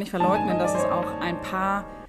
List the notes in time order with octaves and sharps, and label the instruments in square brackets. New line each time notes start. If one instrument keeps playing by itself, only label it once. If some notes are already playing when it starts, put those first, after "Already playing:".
[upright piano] G2 D#3 G#3 A5
G#5
D#5
D5
C5
C#5